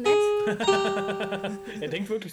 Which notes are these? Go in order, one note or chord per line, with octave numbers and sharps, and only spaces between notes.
G#4
G4 A#5